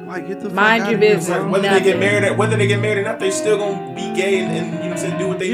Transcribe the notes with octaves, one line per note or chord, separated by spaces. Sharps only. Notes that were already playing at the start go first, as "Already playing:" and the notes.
Already playing: F3 F#4 G#4
C#4
A#3
F3
E3 F#4 G#4
E3
G#3
B3 E4 F#4
D4
A#2
D#4
A#2
F3
D4
D4
C4 D#4 F4
E3
F4 G4
C4
A3 F4 G4
A3
E4 F#4
E3
F3 D#4
D4 E4
F3
D#4 F4
F3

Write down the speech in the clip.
Like, like get the mind your business. Here, whether nothing. they get married, or, whether they get married or not, they're still gonna be gay and, and you know what I'm saying. Do what they, yeah.